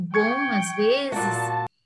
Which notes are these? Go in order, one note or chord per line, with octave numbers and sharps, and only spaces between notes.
G5 C#6 G#6 C#7
A#2 F#4 A5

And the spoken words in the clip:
bom, às vezes,